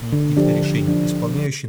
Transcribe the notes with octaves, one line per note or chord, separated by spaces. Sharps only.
D3
F3 D4 G4
D3
F3 D4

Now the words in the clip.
в ней каких-то решений, исполняющий